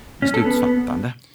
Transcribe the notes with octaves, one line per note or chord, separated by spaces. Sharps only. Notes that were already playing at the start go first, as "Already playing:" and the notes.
C#4
A4
B3